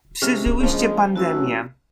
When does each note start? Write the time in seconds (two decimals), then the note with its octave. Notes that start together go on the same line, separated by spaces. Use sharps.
0.22 D1 C3 G#3 C#4 F6
0.60 A#1 C#3 F3 G#3
1.16 A1 E3 F#3 A3 F#4 E6